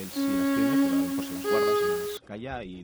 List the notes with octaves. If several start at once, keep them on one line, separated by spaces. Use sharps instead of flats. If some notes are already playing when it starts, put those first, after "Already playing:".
C#4
G#4